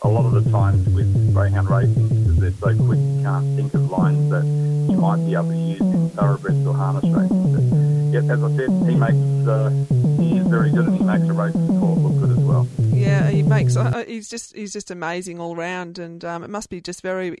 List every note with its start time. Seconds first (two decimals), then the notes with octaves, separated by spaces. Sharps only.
0.04 A2
0.19 B2
0.32 A2
0.46 A2
0.60 G2
0.74 F#2
0.87 F#2
1.01 G2
1.15 A2
1.28 G2
1.70 B2
1.83 A2
1.97 A2
2.11 A2
2.26 E2
2.38 F#2
2.66 A2
2.79 B2
2.92 C#3
3.74 C#3
3.98 E3
4.03 D3
4.89 F#3
4.98 E3
5.81 F#3
5.94 E3
6.21 C#3
6.49 C#3
7.03 E3
7.17 F#3
7.31 F#3
7.45 C#3
7.58 B2
7.72 D3
8.68 F#3
8.81 E3
8.95 C#3
9.09 C#3
9.91 B2
10.04 D3
10.18 E3
10.32 F#3
10.46 E3
10.60 D3
10.73 E3
10.87 F#3
11.00 F#3
11.14 E3
11.55 E3
11.69 F#3
11.82 E3
11.97 D3
12.10 C#3
12.24 B2
12.37 C#3
12.51 B2
12.79 A2
12.92 B2
13.07 C#3
13.20 D3
13.33 D3
13.47 C#3
13.61 B2